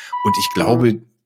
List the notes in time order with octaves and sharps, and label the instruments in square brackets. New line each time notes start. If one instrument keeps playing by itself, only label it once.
[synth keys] B5
[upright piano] E3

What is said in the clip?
Und ich glaube,